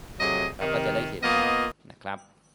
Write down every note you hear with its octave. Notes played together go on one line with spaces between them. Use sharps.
C3 F#3 A3 G#4 D#5
C3 D#3
A#3 B3 F4 D#5